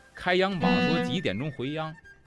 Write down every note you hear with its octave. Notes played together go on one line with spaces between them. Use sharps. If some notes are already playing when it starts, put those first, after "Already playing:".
F3 F#3 A#3 B3